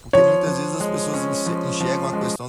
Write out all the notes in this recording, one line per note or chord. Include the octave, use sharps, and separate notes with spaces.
F3 C#5
F3
G#3
C#4
F3
F3
G#3